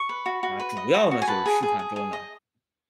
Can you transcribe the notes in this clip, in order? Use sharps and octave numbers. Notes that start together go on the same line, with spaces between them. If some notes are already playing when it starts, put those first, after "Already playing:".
Already playing: C#6
B4
F#4
F#4
B4
D#5
F#4
F#4
G#5
B4 A5
G#4
G#4
G#4
G#4
D#5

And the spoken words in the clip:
啊，主要呢就是试探周恩来。